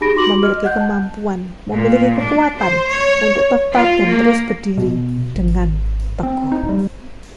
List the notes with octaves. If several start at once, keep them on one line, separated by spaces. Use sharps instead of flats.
D#4 G4 G#4 B5 A#6 D7
F#4 C6 D6 F#7
D#5 F6
D#5 F#5 F#6 G6
A5
A#2
D4
C5
C#5
F4
A#3
B2
G#1
C4
D#4
G3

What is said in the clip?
memiliki kemampuan, memiliki kekuatan untuk tetap dan terus berdiri dengan teguh.